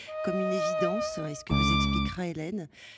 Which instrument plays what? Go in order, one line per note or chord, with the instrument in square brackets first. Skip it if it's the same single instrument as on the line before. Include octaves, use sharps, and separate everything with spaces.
[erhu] D#5
[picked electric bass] C#2 [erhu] D6